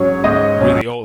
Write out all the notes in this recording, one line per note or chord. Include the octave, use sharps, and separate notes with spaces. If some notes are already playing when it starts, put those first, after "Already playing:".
Already playing: G#2 F#3 C#4 C#5
G#2 D#5
F#3 C#4